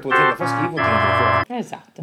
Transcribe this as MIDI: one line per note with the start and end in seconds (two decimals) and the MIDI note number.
0.10 0.29 66
0.10 0.29 67
0.10 0.29 69
0.10 0.29 72
0.10 0.29 81
0.10 0.29 84
0.40 0.65 46
0.40 0.65 61
0.77 1.41 42
0.77 1.41 46
0.77 1.41 74
0.77 1.41 76
0.77 1.41 84
0.77 1.41 92